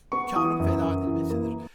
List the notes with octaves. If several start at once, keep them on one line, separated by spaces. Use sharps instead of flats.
B3 C#6
E3 D#6
F#2
F#2
E3
A#3